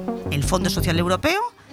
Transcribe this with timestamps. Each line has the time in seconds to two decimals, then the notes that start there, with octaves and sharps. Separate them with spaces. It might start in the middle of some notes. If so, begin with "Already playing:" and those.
Already playing: F#3
0.08 A#3
0.26 F#2
0.44 G1
0.61 G3
0.78 G1
0.96 F#2